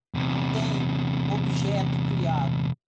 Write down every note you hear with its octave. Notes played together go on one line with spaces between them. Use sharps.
E2 C3